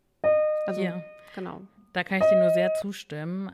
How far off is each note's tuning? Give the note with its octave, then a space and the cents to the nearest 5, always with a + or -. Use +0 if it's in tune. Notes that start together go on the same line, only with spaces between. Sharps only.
D#5 -30
D#5 +20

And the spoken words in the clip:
Also ja. genau. Da kann ich dir nur sehr zustimmen.